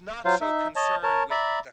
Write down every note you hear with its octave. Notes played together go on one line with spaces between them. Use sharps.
F#3 F4 C5 F5
D#4 E5
C#5 D#5 A5
A#4 C#5 A5
D5 E5 A#5 B5